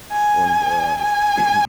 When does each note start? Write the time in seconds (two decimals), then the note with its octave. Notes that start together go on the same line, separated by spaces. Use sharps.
0.12 G#5
1.01 G#5